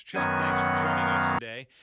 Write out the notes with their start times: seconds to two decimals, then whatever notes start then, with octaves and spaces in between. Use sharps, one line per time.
0.15 F#2 D#3 F#3 B3 G#5
0.50 F#5
0.85 F5